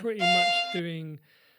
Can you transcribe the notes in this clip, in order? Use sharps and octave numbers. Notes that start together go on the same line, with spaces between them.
F5